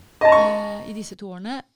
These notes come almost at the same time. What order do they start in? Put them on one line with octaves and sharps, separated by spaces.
D#5 A5 A#5 C#6